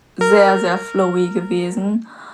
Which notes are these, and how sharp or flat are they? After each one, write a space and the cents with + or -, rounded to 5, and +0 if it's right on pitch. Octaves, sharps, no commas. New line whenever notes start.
A#4 -20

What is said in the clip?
sehr, sehr flowy gewesen.